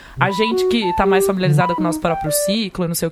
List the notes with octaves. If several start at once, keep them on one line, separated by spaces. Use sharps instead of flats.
C3
B5
F#4
A5
G4
D3
B5
D#4
G5
D5